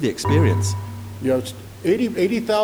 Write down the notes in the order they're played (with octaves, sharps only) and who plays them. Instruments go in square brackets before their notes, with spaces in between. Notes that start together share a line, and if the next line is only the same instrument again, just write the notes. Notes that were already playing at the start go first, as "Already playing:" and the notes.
[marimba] G2 A#3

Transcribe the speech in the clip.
the experience. Yeah, it's 80,